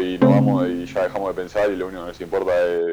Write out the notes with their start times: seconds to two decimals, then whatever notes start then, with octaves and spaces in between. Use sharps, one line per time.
0.21 C#3 A3 C4 C#4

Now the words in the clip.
y no vamos y ya dejamos de pensar y lo único que nos importa es